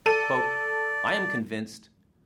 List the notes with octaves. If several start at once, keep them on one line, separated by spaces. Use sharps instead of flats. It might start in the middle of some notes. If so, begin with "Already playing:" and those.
A4 D5 D#7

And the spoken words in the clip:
quote, I am convinced,